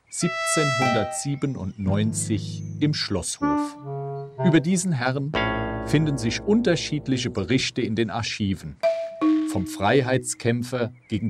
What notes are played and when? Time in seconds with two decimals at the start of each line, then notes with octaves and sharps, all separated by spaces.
0.24 E5
0.82 D#5 G5
1.87 G#2 D#3 F3 A#3
3.42 D4
3.79 C#3
4.38 C3
5.34 A#1 A2 C#4 F5
8.83 E5
9.21 D#4